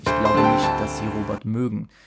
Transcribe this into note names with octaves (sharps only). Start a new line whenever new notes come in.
D2 C5
C5
D3 G3 C4 A5
G5
D2 A5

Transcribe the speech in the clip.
Ich glaube nicht, dass Sie Robert mögen.